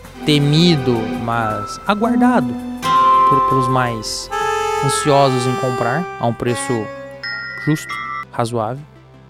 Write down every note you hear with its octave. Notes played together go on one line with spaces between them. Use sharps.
F2 B3 G4 F#5 G5 D#6
E6
B3
C4 F4 G4
G#4 A4
G4
C#4
F6 G6 A#6 B6
D6 E6 B6 C7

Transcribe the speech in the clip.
temido, mas aguardado por, pelos mais ansiosos em comprar a um preço justo, razoável.